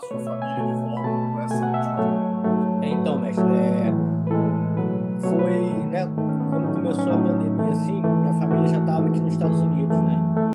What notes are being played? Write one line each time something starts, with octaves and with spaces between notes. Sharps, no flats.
B4
B2 A3 C#5
E5
G#5
B2 A3
B5
B2 A3 A5
B2 A3 G#5
F#5
E5
D#5
G#2 F#3 A3 C#5
G#2 F#3 A3
A2 F#3 A3 B4
A2 F#3 A3
A2 E3 G#3
B4
A2 E3 G#3 A4
B2 F#3 A3 B4
B2 F#3 A3 C#5
B4
A4
G#2 D#3 A3
G#2 D#3 A3
C#4
B3
C#4
A2 F#3 A3 D#4
C#4
B3
C#4
A2 F#3 A3 D#4
G#2 E3 A3
G#2 E3 A3
E4
G#2 E3 A3 F#4
G#2 E3 A3
F#2 E3 A3 G#4
F#2 E3 A3
A3